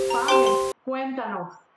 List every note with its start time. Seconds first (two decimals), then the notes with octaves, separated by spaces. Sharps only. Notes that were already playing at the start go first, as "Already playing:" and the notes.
Already playing: G4 C5
0.10 A#5
0.28 G4 C5 G5 C6
0.47 C6